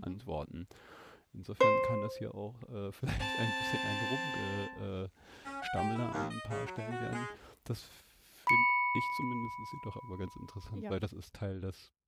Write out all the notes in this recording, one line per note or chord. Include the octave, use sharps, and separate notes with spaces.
C5
C4 A5
C#4
F#5
G4
E4
D#2
D#5
C#3
F#3
A3
F#4
G#3
B5 C#7